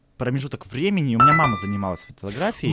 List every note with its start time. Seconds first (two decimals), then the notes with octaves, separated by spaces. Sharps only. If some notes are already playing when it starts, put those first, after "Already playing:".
1.20 E6
1.32 B6
1.43 D6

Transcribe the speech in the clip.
промежуток времени, у меня мама занималась фотографией.